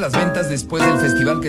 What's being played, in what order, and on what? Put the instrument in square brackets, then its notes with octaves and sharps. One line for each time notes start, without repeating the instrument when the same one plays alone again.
[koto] G3 A3 D#4 [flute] C#5
[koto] A#3 F#4 C5 [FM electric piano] B3 E4 [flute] C#6
[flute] G6
D6